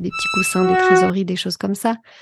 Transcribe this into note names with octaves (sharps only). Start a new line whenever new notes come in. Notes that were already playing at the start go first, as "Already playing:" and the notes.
E6
F#4